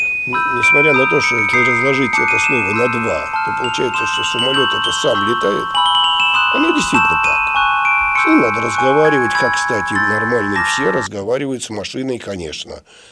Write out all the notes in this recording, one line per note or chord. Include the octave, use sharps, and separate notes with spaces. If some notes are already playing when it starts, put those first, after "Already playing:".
Already playing: D#7
B5 E6 G6
D7
A#5 D#6 G6
C#7
C#7
A#5 D#6 G6 C7
A5 D6 F#6 C#7
D#7
E7
C6 E6 G6
A5 C6 F6
F7
C6 D#6 G6 E7
F#7
F7
F#7
A#5 C#6 E6 G6 F#7
G7
C#6 E6 G6
G#5 B5 E6 F#7
G7
F#7
F7
E7
C6 D#6 F#6 E7
A5 C#6 E6 G6 E7
D#7
G#5 C#6 F#6
D7
C6 E6 G6 C#7
G#5 C#6 F#6
G#6
B5 E6 G6 G#6
C6 E6 G6 A6
A5 D6 F6 A#6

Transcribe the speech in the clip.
несмотря на то, что если разложить это слово на два, то получается, что самолет это сам летает. Оно действительно так. С ним надо разговаривать, как, кстати, нормальные все разговаривают с машиной, конечно.